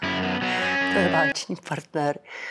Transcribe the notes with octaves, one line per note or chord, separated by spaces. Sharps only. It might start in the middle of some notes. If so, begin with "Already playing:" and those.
F#2 E4
B3
F#3 B3
C#4
F#2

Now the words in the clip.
to je báječný partner,